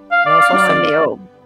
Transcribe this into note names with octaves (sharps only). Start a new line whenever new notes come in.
F5
D5
F5
D5